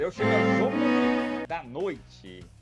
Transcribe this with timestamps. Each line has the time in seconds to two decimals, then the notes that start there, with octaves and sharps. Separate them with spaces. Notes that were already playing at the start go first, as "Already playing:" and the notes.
0.19 A2 G3 C4 A4 F5
0.70 B3 C#4 D#4